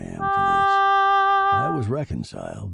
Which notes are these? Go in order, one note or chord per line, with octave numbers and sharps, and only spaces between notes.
G4